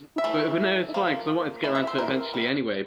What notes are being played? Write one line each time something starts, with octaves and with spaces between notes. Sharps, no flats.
E5
E3 A3
F3 A#3
E3 A3
E5
C5
A#4
G3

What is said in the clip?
But no, it's fine because I wanted to get around to it eventually anyway.